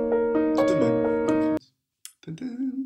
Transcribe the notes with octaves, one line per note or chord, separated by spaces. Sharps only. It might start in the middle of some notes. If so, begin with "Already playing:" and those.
Already playing: A#3 D#4 C#5
A#4
D#4
C#5
A#3
A#4
D#4